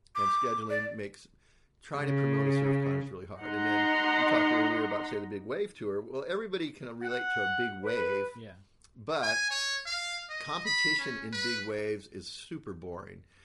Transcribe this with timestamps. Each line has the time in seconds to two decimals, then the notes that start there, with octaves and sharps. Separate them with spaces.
0.15 D6
0.70 D5
1.99 C#3
3.42 D#4 D#5 F#5 A#5 C6
7.03 F#5
7.84 B4
9.22 G#5
9.51 C#5
9.86 F5
10.29 D#5
10.65 B5
10.99 C#4
11.32 B4